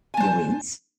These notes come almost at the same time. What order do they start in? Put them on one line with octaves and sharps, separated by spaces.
G#5 A5 C5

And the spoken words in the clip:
your wins